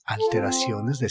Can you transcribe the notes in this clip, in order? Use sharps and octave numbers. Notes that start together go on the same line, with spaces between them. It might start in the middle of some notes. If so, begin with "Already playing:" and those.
A4
F4
C4